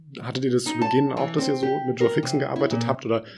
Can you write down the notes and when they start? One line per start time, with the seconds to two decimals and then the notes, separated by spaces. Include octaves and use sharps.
0.66 D#4
0.82 A5
1.17 E3
1.38 C4
1.63 G4
2.00 A#4
2.23 C3
2.56 E4
2.71 A#2